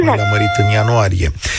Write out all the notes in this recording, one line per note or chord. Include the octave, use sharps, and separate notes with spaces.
F5